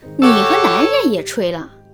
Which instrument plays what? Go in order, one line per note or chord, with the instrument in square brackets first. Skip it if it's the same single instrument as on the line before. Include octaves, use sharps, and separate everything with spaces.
[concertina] F#4 G4 [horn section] A4 C#5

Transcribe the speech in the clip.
你和男人也吹了。